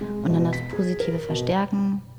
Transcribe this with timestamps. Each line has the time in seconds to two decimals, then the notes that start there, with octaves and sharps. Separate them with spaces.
0.01 G#3
0.29 B2
0.53 B6
0.73 G#4
1.00 A#4
1.29 B2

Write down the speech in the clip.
Und dann das Positive verstärken,